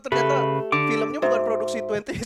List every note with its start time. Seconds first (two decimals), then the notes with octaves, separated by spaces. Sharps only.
0.12 C#3 A3 G4 B4
0.72 D3 D6
1.22 G#2 F#4 C5 E5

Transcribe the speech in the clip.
ternyata filmnya bukan produksi 20th